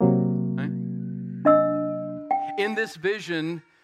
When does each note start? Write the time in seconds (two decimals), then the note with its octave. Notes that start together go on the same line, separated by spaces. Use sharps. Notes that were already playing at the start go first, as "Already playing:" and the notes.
0.01 C3 F#3 A#3
1.45 D4 D#5 E6
2.31 G5